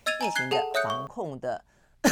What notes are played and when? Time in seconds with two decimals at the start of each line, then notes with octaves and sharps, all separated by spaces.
0.06 D#5 E6 G#6 A6 D#7 F7
0.21 G#5 A#5 D#7
0.36 F#6 G#6 C7 G7
0.51 G#4 A4 F#5 A5
0.74 C#5 E5 D#6 F#6 G6 C#7
0.90 C#6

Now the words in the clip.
疫情的防控的